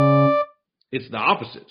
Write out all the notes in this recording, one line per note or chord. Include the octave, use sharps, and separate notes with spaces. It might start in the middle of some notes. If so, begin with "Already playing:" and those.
Already playing: C#3 D5